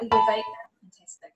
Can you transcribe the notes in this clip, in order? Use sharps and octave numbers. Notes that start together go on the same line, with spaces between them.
A5 B5